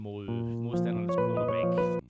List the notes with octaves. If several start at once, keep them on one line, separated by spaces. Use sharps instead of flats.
A#2
F3
C#5
A#2 B4
D#5
C#5
F3
B4